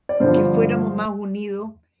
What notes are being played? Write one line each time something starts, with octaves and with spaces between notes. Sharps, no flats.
D5
G2 D3 F3 C5